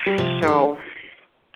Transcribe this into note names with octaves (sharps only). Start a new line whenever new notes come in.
G3
C3 F3
G#3
D#3